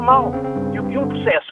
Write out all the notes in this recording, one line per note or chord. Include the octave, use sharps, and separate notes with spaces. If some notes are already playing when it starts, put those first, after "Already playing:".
Already playing: E2
C#3 A#3
B3
C#3 C4
C4
G2
G2
D3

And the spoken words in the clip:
mal. E o que um processo